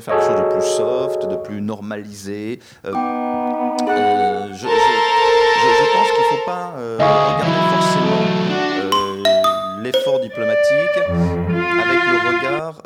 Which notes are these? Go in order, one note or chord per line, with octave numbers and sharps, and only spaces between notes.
F#4 G#4 A4 C#5 D#5
B3 D#4 G5 D6
G#4 F#5
A4 A#4 C5 A5 A#5
D2 G#4 D#5 F5 C#6
E3 F#3 E4
A3
D4 F#4
C6
E5
D#6
C5
D5
F2
F4